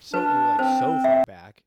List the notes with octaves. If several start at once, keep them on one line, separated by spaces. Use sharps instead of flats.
D4 B4
C4 C5
E5